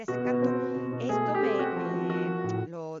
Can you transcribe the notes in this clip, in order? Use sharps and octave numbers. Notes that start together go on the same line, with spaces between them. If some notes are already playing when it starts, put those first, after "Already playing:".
B2 F#4
B2
C4
B2
B2
B2
A3 G#4
A3
G4
C4
C4 F#4
F3
F3
A#3 F#4
F3
A2